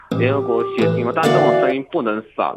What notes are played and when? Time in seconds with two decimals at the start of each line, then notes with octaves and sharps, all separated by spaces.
0.12 A1 G4
0.79 A2 E3
1.23 D3 E3 A#3 F#4 D5 F5